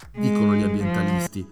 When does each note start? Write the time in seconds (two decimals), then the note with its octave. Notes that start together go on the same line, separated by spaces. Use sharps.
0.18 G#3
0.85 F3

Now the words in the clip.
dicono gli ambientalisti.